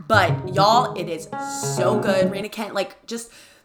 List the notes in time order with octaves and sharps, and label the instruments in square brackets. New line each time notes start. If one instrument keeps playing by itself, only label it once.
[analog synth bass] G#2 [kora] D#4
[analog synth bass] C#3
F#3
D#3
G#3
[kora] C#4
C#3
B2
[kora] C#3 [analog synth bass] G#3
[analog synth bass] G#3
F#3